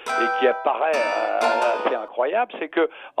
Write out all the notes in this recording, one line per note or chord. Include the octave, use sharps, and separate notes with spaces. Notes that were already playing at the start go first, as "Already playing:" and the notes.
B4 E5 G5
D#4 E4 B4 D5
F4 A#4 A5
B4 D#5